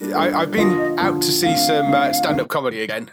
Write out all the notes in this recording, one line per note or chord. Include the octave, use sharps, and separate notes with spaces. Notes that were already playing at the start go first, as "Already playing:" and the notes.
Already playing: G3 A#3 D4 A4
G3 A#3 D4 A4
D3 F3 A#3 F4 D#5
D3 F3 A#3 F4
D3 A3 C4 F5
D3 A3 C4
D#3 A#3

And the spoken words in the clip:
I, I've been out to see some uh, stand-up comedy again.